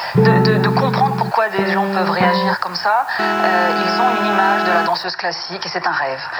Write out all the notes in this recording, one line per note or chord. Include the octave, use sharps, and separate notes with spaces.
C3 F3 F#3 G#3 A4
G3
F#3 G3 C5 F#5 B5
G#3 E4 F#4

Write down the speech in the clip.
de, comprendre pourquoi des gens peuvent réagir comme ça. Euh, ils ont une image de la danseuse classique et c'est un rêve.